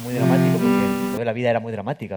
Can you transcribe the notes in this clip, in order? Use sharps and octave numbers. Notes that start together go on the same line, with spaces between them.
C3 F3
G3 B3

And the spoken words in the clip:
muy dramático, porque en toda la vida era muy dramática.